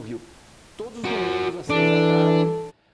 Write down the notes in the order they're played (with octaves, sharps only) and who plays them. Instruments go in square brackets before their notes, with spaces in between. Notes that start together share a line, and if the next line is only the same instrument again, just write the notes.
[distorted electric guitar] F#4 A#4
[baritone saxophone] E3 [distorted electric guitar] D4 [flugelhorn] A4